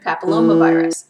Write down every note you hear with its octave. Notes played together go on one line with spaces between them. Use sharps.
E3